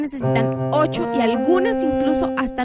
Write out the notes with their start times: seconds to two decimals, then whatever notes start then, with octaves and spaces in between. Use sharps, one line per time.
0.21 C3
0.58 C3
0.96 A#3
1.34 C4